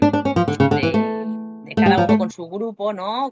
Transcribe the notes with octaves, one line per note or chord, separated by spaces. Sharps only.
D4
D4
C#4
F3
D3
C#3
D3
E3
A3
A3
G3
F3
A3